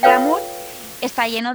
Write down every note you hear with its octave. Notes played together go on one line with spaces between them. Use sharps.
F4 A4 B4 C#5 F5 G5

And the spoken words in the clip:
glamour está lleno